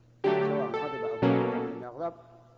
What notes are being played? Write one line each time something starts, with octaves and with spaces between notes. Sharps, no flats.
D3 F#3 A3 G4
A4
B2 F#3 A#3 C#4